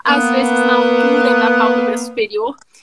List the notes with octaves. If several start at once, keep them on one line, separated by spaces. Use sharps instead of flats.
A#3 B3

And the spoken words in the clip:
às vezes na altura da pálpebra superior.